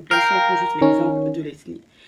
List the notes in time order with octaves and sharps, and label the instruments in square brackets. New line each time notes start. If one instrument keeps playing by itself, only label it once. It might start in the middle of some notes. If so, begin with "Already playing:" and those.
[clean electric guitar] A#4 [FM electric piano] F5 G5
[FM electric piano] D#3 C#4